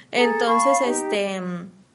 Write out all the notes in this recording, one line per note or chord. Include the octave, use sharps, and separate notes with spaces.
G#4 A4 A#5
F5 A5 B5 C#6
D#4 G4